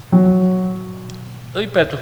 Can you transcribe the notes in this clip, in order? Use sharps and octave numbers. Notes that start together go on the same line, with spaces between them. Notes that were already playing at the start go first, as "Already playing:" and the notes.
F#3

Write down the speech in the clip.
Ripeto,